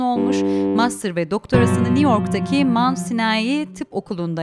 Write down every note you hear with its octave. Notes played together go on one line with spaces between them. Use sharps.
G2
G2 B2 F3 F#3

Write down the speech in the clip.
olmuş. Master ve doktorasını New York'taki Mount Sinai Tıp Okulu'nda